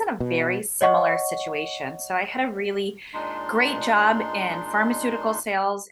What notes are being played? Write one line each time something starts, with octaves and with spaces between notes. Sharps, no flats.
B2
C#5 D#5 F#5 C#6
A#2 G#3 D4 D#4 C6